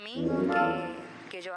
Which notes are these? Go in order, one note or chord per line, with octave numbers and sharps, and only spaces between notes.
E2
F2 C#4
F#2
F4 A4 D5 F5
E2